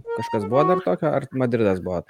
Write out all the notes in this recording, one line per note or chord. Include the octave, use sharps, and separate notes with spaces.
A#4
A#5
A#5
A4
F#4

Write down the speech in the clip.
kažkas buvo dar tokio, ar Madridas buvo?